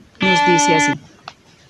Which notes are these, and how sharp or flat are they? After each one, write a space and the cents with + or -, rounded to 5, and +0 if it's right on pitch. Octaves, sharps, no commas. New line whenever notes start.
D4 -15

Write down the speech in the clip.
Nos dice así.